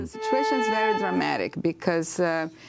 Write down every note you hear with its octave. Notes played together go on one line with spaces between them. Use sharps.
A4 A5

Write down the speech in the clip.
The situation is very dramatic because uh,